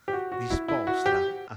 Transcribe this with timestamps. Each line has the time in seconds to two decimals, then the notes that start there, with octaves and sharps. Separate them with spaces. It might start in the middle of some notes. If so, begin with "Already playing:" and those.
0.08 G4
0.13 F#4
0.32 F#4
0.50 E4
0.68 E4
0.87 F#4
1.06 G4